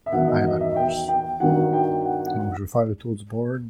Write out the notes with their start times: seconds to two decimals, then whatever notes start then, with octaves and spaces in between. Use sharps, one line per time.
0.06 E5
0.12 E2 D#3 F#3 F#5
0.28 D#5
0.44 D#5
0.61 E5
0.76 G5
1.08 G5
1.40 G2 D#3 F#3 F#5
1.73 G5
2.05 F#5
2.26 F#5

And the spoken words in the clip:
I've had worse. Donc, je vais faire le tour du board.